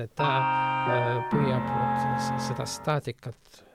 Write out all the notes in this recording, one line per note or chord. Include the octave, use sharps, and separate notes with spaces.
C3 D#4 G5 A#5 C#6 F6
F#4 D5 D#5
F1 B1 C3 A3
G#5